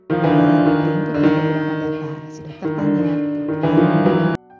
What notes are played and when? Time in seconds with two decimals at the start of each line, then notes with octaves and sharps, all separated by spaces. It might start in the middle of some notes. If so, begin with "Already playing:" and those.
0.10 D#3 F3
0.24 D3 E3
0.38 D3
0.66 D#3
1.14 D3
1.24 D#3
2.65 D#3
2.78 D3
3.48 D#3
3.63 D3 E3
3.77 D#3 F3
4.05 E3 F#3